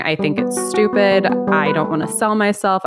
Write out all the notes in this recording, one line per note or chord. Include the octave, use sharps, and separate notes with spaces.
G3
B3
F#4
F#4
B3
G3
B3
G3
B4
A3
A3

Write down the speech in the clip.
I think it's stupid. I don't want to sell myself.